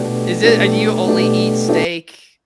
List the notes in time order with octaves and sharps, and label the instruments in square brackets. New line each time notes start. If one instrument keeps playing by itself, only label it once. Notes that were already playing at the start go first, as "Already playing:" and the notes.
Already playing: [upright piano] B2 A3 D4 G4
B2 A3 D4 G4
B2 A3 D4 G4
B2 A3 D4 G4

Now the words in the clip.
is it? Uh, do you only eat steak?